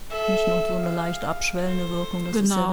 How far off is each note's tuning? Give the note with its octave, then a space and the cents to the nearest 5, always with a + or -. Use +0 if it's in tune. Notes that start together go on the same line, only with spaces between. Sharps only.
A4 -25 E5 +0
G#4 -20 F5 +0
A4 +0 C5 +15